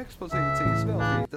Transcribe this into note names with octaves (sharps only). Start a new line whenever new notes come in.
C#2 E5
A2 E3
D4 G#4 B4 F5